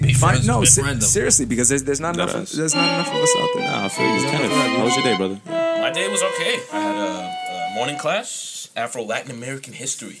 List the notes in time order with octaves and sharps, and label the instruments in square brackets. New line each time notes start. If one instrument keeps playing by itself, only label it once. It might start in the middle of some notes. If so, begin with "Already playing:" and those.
[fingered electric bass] G1 B2 D3
[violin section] C#4 D4 F6
B4 B5
G5
E4 A4 C#7
C4 D#5 C6
F#5 C6
[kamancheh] E4 E5
B4 C5
D#4
F#5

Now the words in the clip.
Be Find, friends- no, se- befriend him. seriously, because there's, there's not enough. There's not enough of us out there. Nah, I feel you, There's Kenneth. of How was your day, brother? Yeah. My day was okay. I had a, a morning class, Afro Latin American history.